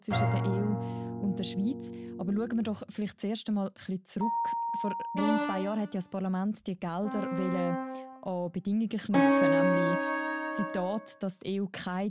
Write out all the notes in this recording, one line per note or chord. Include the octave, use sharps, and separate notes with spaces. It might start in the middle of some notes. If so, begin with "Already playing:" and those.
F#2 A#2 F5
A#5
D4
C4
C#4 D#4 C#5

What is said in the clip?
zwischen der EU und der Schweiz. Aber schauen wir doch vielleicht zuerst einmal ein bisschen zurück. Vor rund zwei Jahren hat ja das Parlament die Gelder an Bedingungen knüpfen, nämlich Zitat, dass die EU keine